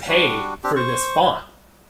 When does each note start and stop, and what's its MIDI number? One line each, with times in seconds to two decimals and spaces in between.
0.08 0.54 55
0.08 0.54 62
0.08 0.54 66
0.64 0.72 60
0.64 0.72 62
0.64 0.72 67
0.76 1.19 72
0.76 1.19 85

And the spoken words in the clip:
pay for this font